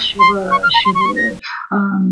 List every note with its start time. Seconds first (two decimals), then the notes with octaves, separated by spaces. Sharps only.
0.19 C6
0.51 C#6
0.63 F6
0.74 A#5
0.85 C6
0.95 C#6
1.01 C6
1.05 C#6
1.16 A#6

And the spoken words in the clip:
sur euh, sur euh,